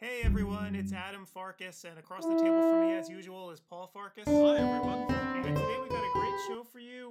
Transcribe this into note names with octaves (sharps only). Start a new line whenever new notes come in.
F#2 G3
E4
D4
B3
B3
C4
D3
C5
B4
G4